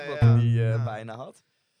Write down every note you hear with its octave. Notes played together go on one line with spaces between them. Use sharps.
A#2